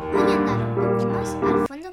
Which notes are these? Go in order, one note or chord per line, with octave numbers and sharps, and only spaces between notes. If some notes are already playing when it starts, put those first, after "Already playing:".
Already playing: D#2
D3 G3 A#3
A#2
G3 A#3
D#2
D3 G3 A#3